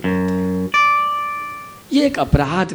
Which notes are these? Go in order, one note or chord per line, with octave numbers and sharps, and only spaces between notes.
F#2
D5